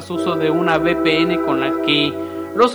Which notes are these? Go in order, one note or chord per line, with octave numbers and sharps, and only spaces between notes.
E4 G4 B4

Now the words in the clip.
su uso de una VPN con la que los